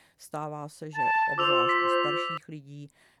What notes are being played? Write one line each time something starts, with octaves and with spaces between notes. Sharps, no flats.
A5
F4 C5 D6 E6 F7
B6